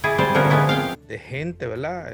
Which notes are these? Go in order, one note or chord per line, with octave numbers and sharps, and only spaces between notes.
E4 G#4 D5
G3 C5 D5
D3 F3 B3 C#4 F#4 A#4
F3 G#3 B3 E4
C4 F5 G5